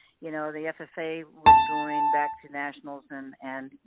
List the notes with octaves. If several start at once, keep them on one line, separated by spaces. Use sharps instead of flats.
A5